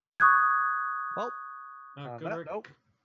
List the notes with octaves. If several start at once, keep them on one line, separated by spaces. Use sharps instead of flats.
C#6 D#6 F#6 G#6